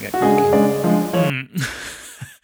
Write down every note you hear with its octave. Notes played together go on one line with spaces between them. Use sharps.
F#4
C#3 G#3 D4 G#4
G#4
C#3 G#3 D4 D5
F3 G#3 D4
F3 C#5